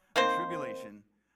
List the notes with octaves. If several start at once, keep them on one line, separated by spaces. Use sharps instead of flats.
D#3 A#3 C4 C5